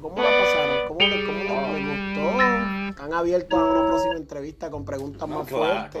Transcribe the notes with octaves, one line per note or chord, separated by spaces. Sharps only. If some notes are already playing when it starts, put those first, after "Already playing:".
B3 D5
G3 G#4 C#7 G7
E6 A6 A#6
E4 C#5 A#5